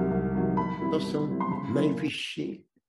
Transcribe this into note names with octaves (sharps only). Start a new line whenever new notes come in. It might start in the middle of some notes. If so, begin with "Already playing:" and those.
Already playing: C2 C3 D#3 F#3
C2
C3 D#3 F#3
B2 B5
G3 C4 E4
B2
G3 C4 E4
C6
C#3 B5
F#3 A#3 C#4 E4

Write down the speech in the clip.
To są najwyżsi,